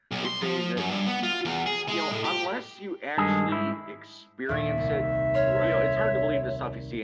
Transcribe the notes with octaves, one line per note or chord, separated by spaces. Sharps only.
B1
C6
F3
F#2
G2
B3
F4
E2
G#4
G#3
A2
G4
G2 D#3 G#3 G#4 A4
G#2 E4
D#2 A#2 E5
C2
C#5 C6 F6